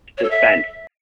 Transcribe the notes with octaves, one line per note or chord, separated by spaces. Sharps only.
C#5
A4
E5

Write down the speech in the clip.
dispense.